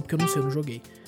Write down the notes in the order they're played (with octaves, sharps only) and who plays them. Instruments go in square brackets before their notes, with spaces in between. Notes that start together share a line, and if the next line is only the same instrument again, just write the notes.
[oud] G4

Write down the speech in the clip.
porque eu não sei, eu não joguei.